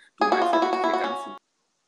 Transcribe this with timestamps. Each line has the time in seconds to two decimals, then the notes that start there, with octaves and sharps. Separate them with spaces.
0.21 G#4
0.32 F#4
0.42 F4
0.53 E4
0.62 F#4
0.73 F#4
0.84 E4
0.93 F#4
1.04 C#4